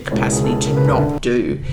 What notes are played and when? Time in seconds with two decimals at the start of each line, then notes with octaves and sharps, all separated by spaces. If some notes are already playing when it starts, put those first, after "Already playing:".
0.11 C#2 B2 G#3 C#4 E4 A#4
0.32 G#4
0.44 A4
0.55 A4
0.65 A#4
0.77 B4
0.87 A#4
0.99 D3 A4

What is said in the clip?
capacity to not do